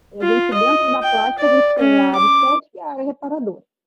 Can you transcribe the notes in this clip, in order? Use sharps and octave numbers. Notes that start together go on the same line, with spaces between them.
F4
D#5
G5
D5
C#4
D6